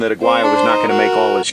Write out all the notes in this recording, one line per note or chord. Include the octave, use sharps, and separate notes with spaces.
C4 C5
D4
C5
D#4
F#4 A#4